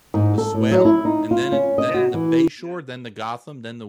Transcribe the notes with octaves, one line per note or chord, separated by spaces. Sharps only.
G#2
A4
A2
F#3
E4
D#4
F4
C#4
D#5
F#4
E3